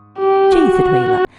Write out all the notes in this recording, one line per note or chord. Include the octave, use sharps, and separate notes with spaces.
G4
F#4